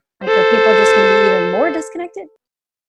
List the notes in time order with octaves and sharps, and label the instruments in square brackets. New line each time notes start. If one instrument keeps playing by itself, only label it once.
[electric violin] A4 C5